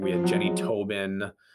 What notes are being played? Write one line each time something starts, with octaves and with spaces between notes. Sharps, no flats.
F3
F3
F#3
G#3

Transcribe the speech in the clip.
We had Jenny Tobin.